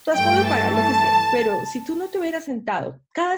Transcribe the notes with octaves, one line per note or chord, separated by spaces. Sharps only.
G2 E3 A3 G5
A5
A5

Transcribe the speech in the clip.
Tú has podido pagar lo que sea, pero si tú no te hubieras sentado cada